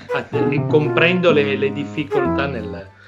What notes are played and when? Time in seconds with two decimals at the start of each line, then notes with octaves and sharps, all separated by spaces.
0.09 B4
0.33 B2 G#4
0.45 D3
0.57 C3
0.69 B2
0.82 F4
1.29 G#2
2.11 G#4
2.17 F4
2.25 F2 E4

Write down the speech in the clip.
eh, comprendo le, le difficoltà nel,